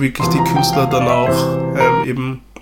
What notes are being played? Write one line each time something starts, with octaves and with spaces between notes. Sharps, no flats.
E1 E2 C3 F3 C6
A#5
G5
F5
F5
D5
E5
E1 E2 C3 E3 C5
A#4